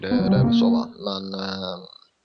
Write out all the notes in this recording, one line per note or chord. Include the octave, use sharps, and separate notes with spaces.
B3
F#3
G3
C3
A#3